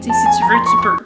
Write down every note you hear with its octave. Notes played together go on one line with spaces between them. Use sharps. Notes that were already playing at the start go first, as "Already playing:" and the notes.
Already playing: F2 G#3
A5
G#5
A#5
C6
C#6
C#6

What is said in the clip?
Si tu veux, tu peux.